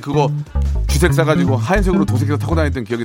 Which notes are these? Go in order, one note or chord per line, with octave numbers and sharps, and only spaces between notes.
D3
C#2
G#1
C#2
C#3
F3
A2
G1
G3
G#2
E2